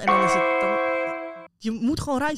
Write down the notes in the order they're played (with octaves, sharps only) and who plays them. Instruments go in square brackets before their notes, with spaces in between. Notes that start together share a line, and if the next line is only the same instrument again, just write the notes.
[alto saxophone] E4 [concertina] C5 [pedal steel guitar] F#5 C#6 D6